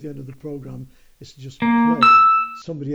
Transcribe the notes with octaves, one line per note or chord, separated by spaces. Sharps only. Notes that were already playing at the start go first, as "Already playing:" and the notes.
A#3
E6